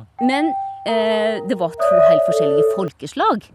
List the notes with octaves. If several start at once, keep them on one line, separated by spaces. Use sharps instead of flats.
G5
A#4 A#5
C#5 D5 E5 D#6
A4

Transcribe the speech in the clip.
ja. men eh, det var to helt forskjellige folkeslag,